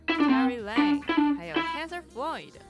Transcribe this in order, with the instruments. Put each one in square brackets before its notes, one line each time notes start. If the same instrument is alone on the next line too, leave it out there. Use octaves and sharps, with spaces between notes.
[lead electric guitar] E4
D4
C4
D4
E4
D4
E4